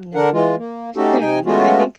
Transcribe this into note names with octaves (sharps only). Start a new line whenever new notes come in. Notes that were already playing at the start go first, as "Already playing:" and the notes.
D3 D4 A#4 F#5
E3 G#3 F4
A#3
A3 C#4 D#4 F#4 G4 A4
C3 D#4 G5 G#5
G#3 A3 B3 C#4 F4 F#4